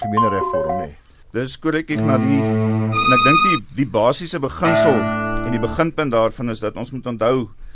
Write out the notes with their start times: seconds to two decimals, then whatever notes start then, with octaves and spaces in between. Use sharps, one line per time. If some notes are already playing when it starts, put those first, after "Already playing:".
0.02 F5
0.17 C6
0.41 F#4
0.53 C#5
0.69 F5
1.90 A2
2.95 D#6
4.65 A2 D4